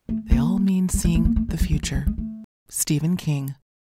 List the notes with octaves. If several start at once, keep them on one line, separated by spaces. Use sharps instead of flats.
A3
A#3
G3
G#3
A3
A#3
A3
G3
F#3
F#3
F3
F#3
G#3
A3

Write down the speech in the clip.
They all mean seeing the future. Stephen King,